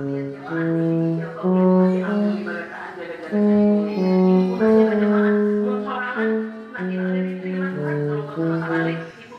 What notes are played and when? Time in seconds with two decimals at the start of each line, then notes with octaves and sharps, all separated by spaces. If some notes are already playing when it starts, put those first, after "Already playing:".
Already playing: C#3
0.50 E3
1.44 F#3
2.07 G#3
3.32 G#3
3.96 F#3
4.60 A3
4.90 G#3
6.16 A3
6.79 F#3
7.42 F#3
7.74 D3
8.36 E3
8.68 E3